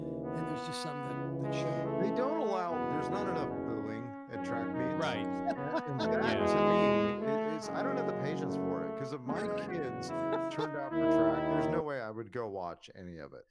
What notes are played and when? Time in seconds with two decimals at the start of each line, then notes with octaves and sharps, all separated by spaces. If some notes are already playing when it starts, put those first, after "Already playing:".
Already playing: D#2 C#3 E3
0.21 B3
1.03 C#2 C#3 E3
1.45 G#3
1.86 A3
2.68 F#1 E2 B2 B3
3.10 B3
3.51 C#4
4.33 G#1 F#2 D#3 C#4
4.74 D#4
5.15 C#4
5.56 B3
5.97 E2 B2 A3
6.39 G#3
7.21 A3
7.62 F#1 F#2 C#3 G#3
8.45 A3
9.27 F#1 E2 C#3 G#3
9.68 F#4
10.09 E4
10.51 D#4
10.92 D#2 D#3 E4
11.32 E4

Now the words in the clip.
and there's just some that that shouldn't. they don't allow. There's not enough booing at track meets, Right. And, and that Yeah. to me i- is I don't have the patience for it because if my kids turned out for track, there's no way I would go watch any of it.